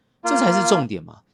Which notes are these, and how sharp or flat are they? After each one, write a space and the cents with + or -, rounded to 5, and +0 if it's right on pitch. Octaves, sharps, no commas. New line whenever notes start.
A#3 +0 F4 -20